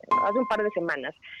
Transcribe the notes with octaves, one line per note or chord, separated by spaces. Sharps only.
C6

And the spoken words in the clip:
hace un par de semanas